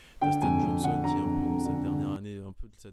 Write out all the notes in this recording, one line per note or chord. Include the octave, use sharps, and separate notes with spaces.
D3 G5
F2 G#5
F2
D3 F#5
D3 A#5
F2
F2
D3
D3